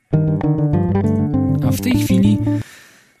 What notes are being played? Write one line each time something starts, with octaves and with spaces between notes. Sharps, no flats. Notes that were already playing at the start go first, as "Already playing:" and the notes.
G2 D#3
G2
D3 D#3
D3
G2 F3
G2
G3
D3 A3
D3
G2 C4
D3
G2 C4
G2
A2 D4
A2 C4
A2 D4
A2
D4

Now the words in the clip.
a w tej chwili